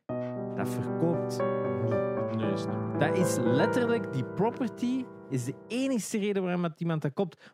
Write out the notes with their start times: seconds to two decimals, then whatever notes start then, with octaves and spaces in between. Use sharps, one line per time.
0.09 B2 D#5
0.36 G3
0.61 B2
0.87 G3
1.13 B2 D5
1.39 G3 C#5
1.64 B2 C#5
1.84 C#5
1.91 G3 D5
2.17 A2 C#5
2.42 E3 G3 D5
2.68 A2
2.95 E3 G3
3.08 B4
3.20 A2 C5
3.46 E3 G3 B4
3.59 A#4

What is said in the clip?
dat verkoopt niet. Nee, snap ik. Dat is letterlijk, die property is de enige reden waarom dat iemand dat koopt.